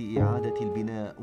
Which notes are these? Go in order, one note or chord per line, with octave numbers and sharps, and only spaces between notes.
G#2 C#3 G#4